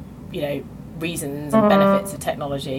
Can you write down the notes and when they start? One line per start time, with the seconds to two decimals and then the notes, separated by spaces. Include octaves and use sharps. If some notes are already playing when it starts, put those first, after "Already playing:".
1.53 A3
1.61 G#3
1.70 G3